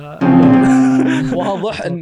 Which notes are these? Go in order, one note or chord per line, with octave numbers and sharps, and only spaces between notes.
C#3 F3 C4
A#2
C3